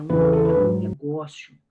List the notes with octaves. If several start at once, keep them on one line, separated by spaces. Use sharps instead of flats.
E2 C#3 E3 B4
A4
A4
B4
G#2 F#3